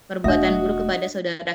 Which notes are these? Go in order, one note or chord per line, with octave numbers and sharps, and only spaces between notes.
E1 A3 D4 F#4 D#5 E5 F#5 D#6